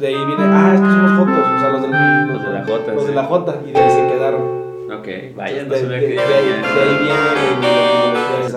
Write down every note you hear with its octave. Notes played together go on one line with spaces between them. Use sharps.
D#4
G3 E4
G#3
C4 A4
D3 G5
A4
F#4 A4 C5 G5
F3 G3 C5 D5
E2 G2 A3 F4 C5 F5
D2 D#3 D#4 A#4 F5
G3 A3 B3 C#4 G4
C4 D#4 F#4 G4 D5
B3 A4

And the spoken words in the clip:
de ahí viene, ah, es que son los Jotos, o sea, los, del- los, Los de la J, Los de sí. la J, y de ahí se quedaron. Ok, vaya, no Entonces, sabía de, que de- ya de ahí, venía de esa- ahí viene el- la etimología de esa